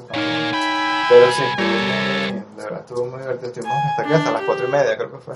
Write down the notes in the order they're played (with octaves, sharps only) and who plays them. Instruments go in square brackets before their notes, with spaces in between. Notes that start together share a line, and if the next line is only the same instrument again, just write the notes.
[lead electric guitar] A#2 A#3 [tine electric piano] D#4 C#5 [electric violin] G#5
[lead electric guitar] C2 B5 [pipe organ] E5 G5
[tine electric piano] G3 [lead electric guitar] G4 A#4 [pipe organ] A4 C#5
[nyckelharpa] G#5
D4
G4